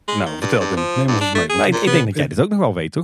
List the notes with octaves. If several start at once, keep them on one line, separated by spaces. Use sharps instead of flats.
G#3
D#3
G2
G2
F3
G2
D4
A3
G#4
A#2
B3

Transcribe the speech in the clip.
Nou, vertel Tim. Neem ons eens mee. Want ik, ik denk eh, dat jij dit ook nog wel weet, toch?